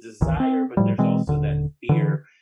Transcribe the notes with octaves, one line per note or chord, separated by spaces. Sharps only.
G1 C#2 D#3 E3
C4
A2 F3 G3
B2 E3 G#3 C4
D#1 D3
D3 E3